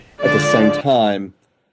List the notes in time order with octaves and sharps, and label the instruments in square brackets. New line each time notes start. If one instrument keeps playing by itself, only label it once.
[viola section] D3 F3 G#3 D4 D5